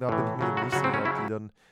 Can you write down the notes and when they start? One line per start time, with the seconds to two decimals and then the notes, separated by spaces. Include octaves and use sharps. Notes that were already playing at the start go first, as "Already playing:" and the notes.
0.09 A2 E3
0.41 C#3 F#3
0.57 F#4
0.72 C#3 F#3 F#4
0.84 C4
0.94 C#4
1.05 C#3 F#3 E4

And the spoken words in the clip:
Da bin ich mir eben nicht sicher, ob die dann